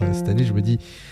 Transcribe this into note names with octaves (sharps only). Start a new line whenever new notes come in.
F3